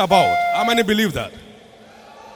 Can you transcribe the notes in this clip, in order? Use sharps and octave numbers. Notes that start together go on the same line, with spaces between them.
F5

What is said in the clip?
about? How many believe that?